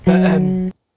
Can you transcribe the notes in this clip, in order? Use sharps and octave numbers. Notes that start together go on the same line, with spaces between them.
F#3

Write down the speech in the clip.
But um,